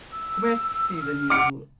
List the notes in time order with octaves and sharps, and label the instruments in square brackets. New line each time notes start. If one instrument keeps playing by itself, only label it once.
[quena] E6
F6
[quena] F#5 [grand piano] D6 F6 C#7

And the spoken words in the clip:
Comece por si, Danilo.